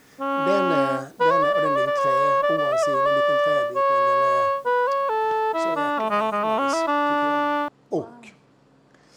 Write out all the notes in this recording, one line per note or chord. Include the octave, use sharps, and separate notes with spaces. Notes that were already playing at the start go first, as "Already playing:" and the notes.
C#4
B4
C#5
D5
D5
C#5
D5
D5
C#5
D5
D5
E5
D5
C#5
D5
C#5
B4
C#5
A4
E4
D4
A3
G#3
A3
G#3
A3
C#4
E4
D4